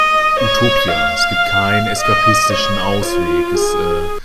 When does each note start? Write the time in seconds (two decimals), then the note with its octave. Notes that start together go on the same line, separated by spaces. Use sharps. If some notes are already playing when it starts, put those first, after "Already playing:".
Already playing: D#5
0.40 C#5
0.93 F5
1.99 D#5
2.52 C#5
3.05 F4
3.57 G#4